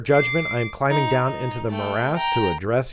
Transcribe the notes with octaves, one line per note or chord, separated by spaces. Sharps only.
D6 C7
D#4
D#4
A3 G5
G5 A#5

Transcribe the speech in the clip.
judgment, I am climbing down into the morass to address